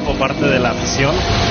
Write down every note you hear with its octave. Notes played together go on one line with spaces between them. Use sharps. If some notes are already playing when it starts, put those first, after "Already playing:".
Already playing: D3 G3 B3 D#4
G#2 F3 B3 D#4